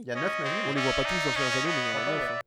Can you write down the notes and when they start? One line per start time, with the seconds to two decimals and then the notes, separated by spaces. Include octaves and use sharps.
0.15 C#4 C#5 D#5
0.45 C4
0.75 C#4 D5 E5
1.05 D#4
1.35 C#4 C#5 D#5
1.51 C#5 D#5
1.66 B3
1.95 D5 E5